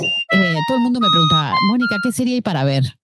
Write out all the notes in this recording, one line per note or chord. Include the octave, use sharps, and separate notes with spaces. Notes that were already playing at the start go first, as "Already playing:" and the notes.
F7
E5
A#5
D#6
C6
F6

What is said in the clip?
eh, todo el mundo me preguntaba, Mónica, ¿qué serie hay para ver?